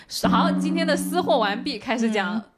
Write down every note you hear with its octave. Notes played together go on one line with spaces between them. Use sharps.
F#3 C#4 D4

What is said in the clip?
好。今天的私货完毕，开始讲